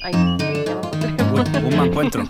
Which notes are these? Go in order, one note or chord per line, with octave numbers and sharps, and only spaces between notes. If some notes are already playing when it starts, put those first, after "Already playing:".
F2 D#4
D3 D#4
D4
G#2 D#4
F4
D#3
E4
G#2 C#4
B3
D#3
A3
F2 A3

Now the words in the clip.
Ay, que me llaman por teléfono. Uy, un me encuentro.